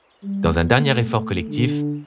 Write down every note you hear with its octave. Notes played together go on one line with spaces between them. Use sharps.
G3
B3
A3
A3
D3